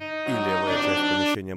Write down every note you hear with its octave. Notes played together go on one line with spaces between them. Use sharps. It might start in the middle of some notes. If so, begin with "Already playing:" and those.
Already playing: D#4
A2 F#3
C3 D#3 F#3 D4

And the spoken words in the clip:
И левая часть помещения